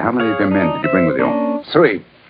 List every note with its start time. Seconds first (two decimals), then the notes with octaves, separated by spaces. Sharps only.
0.20 G#4 C#5 F5
0.51 D4 D#4
0.84 C5 E5
1.19 A#3 C#4 D4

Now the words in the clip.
How many of your men did you bring with you? Three.